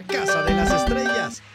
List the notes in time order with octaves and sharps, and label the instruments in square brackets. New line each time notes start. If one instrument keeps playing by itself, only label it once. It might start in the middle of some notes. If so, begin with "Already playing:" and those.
Already playing: [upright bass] F#3
[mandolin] G4
D5 G5
[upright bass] G3 [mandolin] G4
[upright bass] D4
[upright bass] C4 [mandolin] D5 G5
[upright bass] A#3 [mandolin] G4
[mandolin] D5 G5